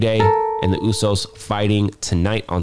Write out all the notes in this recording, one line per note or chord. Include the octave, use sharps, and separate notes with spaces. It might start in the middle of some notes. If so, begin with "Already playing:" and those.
A4 A#4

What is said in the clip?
Day and the Usos fighting tonight on